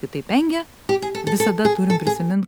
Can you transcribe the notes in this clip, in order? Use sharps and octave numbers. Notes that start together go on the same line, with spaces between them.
G4
G#4
A4
A4
A4
G#4
A4
G#4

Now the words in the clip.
kitaip engia, visada turim prisiminti,